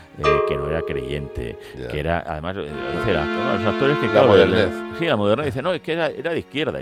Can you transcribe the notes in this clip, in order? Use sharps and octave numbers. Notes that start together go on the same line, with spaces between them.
F#4 G#4 A4 D#5 D6 D#6
A3 F4